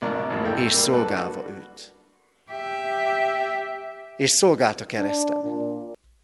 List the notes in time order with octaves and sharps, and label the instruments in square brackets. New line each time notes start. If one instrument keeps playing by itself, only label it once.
[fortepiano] A#1 B2 D4 A#4 C#6
G#1 F2 A2 G3 A#3
A1 A3 E5 G5
G3 A#3
A4 B4
D4 F#4
[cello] G4 E5
[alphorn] D4
A#2